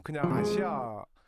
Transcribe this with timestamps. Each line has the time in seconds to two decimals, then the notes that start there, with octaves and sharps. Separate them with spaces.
0.23 F3
0.30 C3
0.37 G#3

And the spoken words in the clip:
그냥 아시아